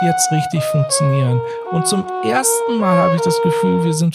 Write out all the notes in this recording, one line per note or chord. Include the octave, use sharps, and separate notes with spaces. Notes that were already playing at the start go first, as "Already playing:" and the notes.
Already playing: F#5
D#5
C#5
A#4
F#4
F#4
A#4
C#5
A#4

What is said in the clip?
jetzt richtig funktionieren. Und zum ersten Mal habe ich das Gefühl, wir sind